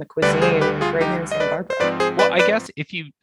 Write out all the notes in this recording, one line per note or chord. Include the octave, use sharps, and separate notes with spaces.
D2 D3 G3 B4 D5
G#4 C5
G4 B4
F4 G#4
D#4 G4
D#5
B4 D5
C5
G#2 F3 C4 B4 D5
G#4 C5
B4 D5
B4 D5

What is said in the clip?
the cuisine right here in Santa Barbara? Well, I guess if you